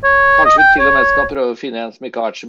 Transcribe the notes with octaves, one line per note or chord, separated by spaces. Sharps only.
C#5
D#5
G5
C#5